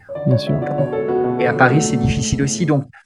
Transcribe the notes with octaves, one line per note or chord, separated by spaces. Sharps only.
C#5
D3 D5
G#3 C#5
B3 E5
D3 D5
B2 C#5
G#3 A4
B3 F#4
B2 F#4
D3 A4
F#3
A3
D3
A2
G#3
B3
A2